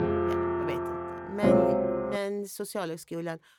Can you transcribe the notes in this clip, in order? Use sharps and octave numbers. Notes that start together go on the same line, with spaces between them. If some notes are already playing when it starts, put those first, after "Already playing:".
Already playing: F2 C3 F3 G#3
C#2 C3 F#3 C4 F4